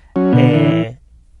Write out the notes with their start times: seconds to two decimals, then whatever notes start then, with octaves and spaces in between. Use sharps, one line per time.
0.16 F#3 C#4
0.33 B2 D3 B3
0.54 E3